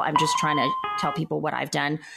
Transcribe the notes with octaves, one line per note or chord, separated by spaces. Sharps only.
B5
C6
G#4